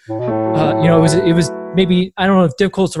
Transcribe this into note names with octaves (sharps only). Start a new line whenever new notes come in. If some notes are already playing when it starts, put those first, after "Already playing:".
A2
B2
A2 A3
F#3
A3
E4 A4
F#4 B4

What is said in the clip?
uh, you know, it was it was maybe I don't know if difficult is the